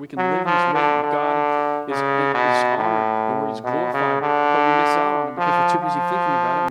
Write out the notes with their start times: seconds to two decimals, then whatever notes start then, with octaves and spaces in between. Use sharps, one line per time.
0.17 F#3
0.46 F3
0.74 D3
1.03 D3
1.90 C#3
2.34 B2
2.78 A2
3.64 B2
3.93 C#3
4.22 D3
5.37 F3
5.81 F3